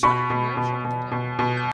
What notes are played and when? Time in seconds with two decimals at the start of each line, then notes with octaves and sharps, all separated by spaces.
0.03 B2 B5 C#6
0.30 B2
0.57 B2
0.85 B2
1.12 B2
1.39 B2